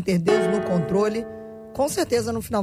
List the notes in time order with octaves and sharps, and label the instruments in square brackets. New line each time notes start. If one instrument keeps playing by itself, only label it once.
[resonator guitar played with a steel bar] D#3 A3 G#4 [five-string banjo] F#4